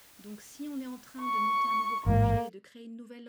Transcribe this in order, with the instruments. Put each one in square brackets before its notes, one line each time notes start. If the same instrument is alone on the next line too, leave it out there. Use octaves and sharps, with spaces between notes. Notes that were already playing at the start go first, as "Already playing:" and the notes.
[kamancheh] C#6
[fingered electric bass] A1 G#2 [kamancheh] A#3